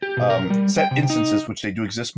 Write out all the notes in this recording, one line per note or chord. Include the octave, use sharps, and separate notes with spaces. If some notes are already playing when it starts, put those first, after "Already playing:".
G4
B2
A#4
G3
G5
C3
D#4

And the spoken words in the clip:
um, set instances, which they do exist.